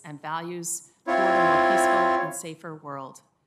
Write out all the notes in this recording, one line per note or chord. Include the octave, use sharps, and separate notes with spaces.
C4 E4 F4 C#5